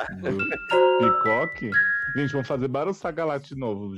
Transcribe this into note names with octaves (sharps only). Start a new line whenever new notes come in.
F6 E7
F#4 C5 D5 A#5 F6 F7
D5 E6
B6
F6 G#6 A#6